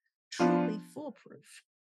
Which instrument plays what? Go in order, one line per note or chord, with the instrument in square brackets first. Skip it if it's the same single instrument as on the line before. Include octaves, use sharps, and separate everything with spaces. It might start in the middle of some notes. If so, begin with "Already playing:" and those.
[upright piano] F3 B3 D4 F4